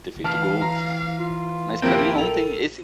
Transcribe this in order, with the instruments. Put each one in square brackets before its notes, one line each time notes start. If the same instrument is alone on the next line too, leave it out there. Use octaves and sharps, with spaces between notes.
[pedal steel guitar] E3 [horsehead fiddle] F5 [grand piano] A5 F6
[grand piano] A#5
[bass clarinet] F4
[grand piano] F3 A#3 C4 [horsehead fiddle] E4 G4 [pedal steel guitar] G5
[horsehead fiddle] A4 [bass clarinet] A#4 [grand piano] F7